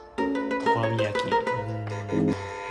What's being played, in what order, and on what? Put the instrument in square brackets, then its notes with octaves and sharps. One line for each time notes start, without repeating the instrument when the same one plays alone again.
[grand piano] A3 C#4 F#4 [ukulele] A#4
[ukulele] B4
B4
A#4
C#5
C5
B4
A#4
B4
[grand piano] E3 G#3 C4 D#4